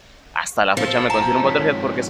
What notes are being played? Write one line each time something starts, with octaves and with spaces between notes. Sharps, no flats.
F3 A4
C4 A4 A5 A#5
F2 G#2 C#5 B6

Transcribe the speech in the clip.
Hasta la fecha me considero un Potterhead porque es